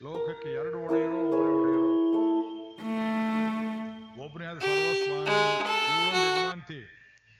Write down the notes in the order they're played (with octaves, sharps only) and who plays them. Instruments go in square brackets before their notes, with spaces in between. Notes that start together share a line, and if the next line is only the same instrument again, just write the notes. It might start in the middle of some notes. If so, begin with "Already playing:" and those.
[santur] A#4
E4 A#4 D#6 E6
G#4 B4 C#5 A#5
A#5
A3 E6
[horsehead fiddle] A3
[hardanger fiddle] G4
G#3
A4
F#4